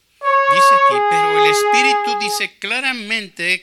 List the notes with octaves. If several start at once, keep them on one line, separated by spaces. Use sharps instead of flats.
C#5
G#4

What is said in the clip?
dice aquí, pero el Espíritu dice claramente